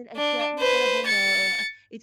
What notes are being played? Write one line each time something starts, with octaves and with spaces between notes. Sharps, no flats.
D4
B4 C5
A6 C#7